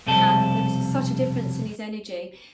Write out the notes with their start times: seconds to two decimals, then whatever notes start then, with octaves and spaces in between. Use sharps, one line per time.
0.06 B1 F2 C3 G3 A4